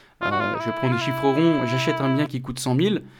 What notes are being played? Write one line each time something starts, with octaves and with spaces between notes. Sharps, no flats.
F4
F#4
F4
D#4
E4
F4
E4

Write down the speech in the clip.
euh, je prendre des chiffres ronds, j'achète un bien qui coûte 100 000,